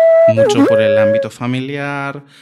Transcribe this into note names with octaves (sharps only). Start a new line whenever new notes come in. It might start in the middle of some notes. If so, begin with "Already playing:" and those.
Already playing: E5
C#5
G#4
C#4
C#5